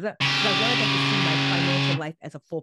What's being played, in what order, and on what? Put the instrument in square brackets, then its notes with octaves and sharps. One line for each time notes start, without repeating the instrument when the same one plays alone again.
[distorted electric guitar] C#3 G4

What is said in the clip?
da. Because I wanted them to see my financial life as a full